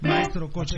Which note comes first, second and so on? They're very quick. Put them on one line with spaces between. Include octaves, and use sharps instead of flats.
D4 F4 G4